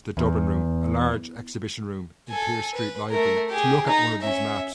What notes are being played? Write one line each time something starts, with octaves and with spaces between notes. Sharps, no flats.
E2
A4 G#5
B4
A3 A#4
G4 G#4
D#4 A#5
C#4 E5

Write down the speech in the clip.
the Dublin Room, a large exhibition room in Pearse Street Library, to look at one of these maps